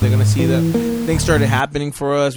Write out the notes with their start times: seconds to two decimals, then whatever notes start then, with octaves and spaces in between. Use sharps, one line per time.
0.02 G#2
0.39 E3
0.74 A#3
1.13 D1
1.36 A2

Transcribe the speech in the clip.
They're gonna see that things started happening for us.